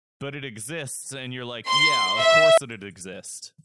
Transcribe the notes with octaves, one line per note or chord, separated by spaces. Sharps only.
C6
E5